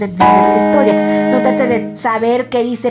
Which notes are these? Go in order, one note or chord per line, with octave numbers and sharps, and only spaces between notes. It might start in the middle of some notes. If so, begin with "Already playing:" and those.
G#3 D#4 F#5 G#5 B5